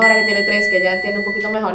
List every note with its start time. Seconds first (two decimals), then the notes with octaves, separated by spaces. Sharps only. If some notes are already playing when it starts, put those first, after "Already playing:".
0.02 B6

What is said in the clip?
ahora que tiene tres, que ya entiende un poquito mejor,